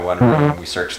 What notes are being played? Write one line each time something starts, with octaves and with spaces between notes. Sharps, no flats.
B2
A#2
D#3
D3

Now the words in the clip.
one room, we search